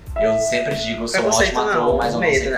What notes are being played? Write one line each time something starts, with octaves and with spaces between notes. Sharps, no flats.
E5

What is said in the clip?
eu sempre digo, eu sou um ótimo não, ator, mas eu não medo, sei né?